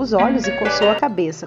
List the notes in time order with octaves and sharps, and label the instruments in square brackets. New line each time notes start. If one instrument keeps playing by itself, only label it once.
[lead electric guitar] A#3
C#5
[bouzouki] D4 G4 G#5 [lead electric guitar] B4
[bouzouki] C4 D#4 A4 [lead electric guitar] A#5